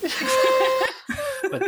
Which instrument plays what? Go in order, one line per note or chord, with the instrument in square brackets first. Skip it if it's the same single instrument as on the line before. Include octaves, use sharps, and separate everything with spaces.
[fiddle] C5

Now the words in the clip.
you. But